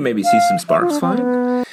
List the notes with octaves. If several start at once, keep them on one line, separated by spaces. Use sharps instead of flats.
F5
E5
F4
D4
C4
B3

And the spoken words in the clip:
maybe see some sparks flying?